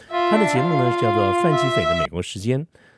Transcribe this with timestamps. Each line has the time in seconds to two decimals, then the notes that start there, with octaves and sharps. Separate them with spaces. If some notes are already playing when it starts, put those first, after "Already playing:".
0.11 F4 E5
0.34 D4
0.57 F4 F5
1.51 E5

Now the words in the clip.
他的节目呢叫做范奇斐的美国时间，